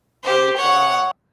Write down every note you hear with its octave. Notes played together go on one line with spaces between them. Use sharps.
G4 C5
C#5 F#5